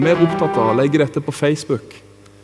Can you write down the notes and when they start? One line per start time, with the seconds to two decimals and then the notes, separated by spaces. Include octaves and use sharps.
0.02 F#3 F#4
0.15 E3 E4
0.29 G3 G4
0.43 G3 G4
0.54 G3 G4
0.64 G3 G4